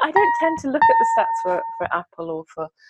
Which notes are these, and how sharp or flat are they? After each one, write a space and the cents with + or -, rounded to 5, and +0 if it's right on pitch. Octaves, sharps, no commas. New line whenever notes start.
A#5 +25
A#5 -40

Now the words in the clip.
I don't tend to look at the stats for for Apple or for